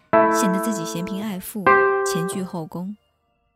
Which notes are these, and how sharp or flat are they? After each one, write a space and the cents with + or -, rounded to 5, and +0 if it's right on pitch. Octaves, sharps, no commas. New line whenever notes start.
A3 +0 E4 +0
G4 +0 C5 +0